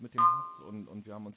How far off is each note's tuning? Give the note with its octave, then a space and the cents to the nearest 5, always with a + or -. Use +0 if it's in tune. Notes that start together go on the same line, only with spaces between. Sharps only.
C6 +0 D#6 -40